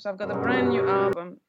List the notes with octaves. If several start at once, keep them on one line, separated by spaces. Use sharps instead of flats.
F#2 B2 G#3 C#4 F#4 A#4
G2
F#2
G2